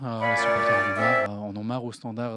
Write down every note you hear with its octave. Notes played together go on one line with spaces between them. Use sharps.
D5 F5 F#5 G#5 B5
F#2 A#2 A3 C#4 C#5 D5
C4 C#4 A4 E5